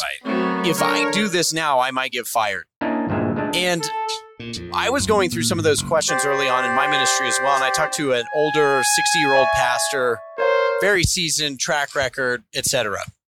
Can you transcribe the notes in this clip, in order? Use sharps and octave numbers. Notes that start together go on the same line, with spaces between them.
F#3 A3 B3 C4 A#4 C#5
D3 A#4 C#5
A#3 C#4 D4 E4 D#5
D2 G2 A#2 G#3 E5
G#3 A3 D4
A4
A#2
F2
F#2
B3
A#2
G#2
F#1
G4 C5 D5
G#5
D5 E5 C#6
A#4 C5 C#5 F5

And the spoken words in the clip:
right If I do this now, I might get fired. And I was going through some of those questions early on in my ministry as well. And I talked to an older 60 year old pastor very seasoned track record, etc.